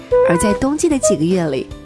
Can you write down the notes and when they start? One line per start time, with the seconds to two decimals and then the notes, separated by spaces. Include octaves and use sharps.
0.12 B4
0.24 C5
0.35 B4
1.03 D#5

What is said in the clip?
而在冬季的几个月里，